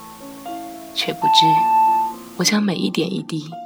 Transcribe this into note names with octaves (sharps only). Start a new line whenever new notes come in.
A5